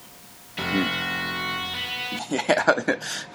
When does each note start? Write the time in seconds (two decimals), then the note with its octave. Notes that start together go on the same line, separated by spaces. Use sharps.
0.58 F1 F#4
1.74 B3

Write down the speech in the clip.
him. Yeah,